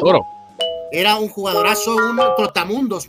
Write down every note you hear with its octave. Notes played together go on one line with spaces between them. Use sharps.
G#5
B4 E5 F#7
G#4 D#5 G#5 D#6
B5 D6 F6 A#6
C5 F#5 G#5 D6 E7 G7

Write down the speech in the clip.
toro. era un jugadorazo, un trotamundos,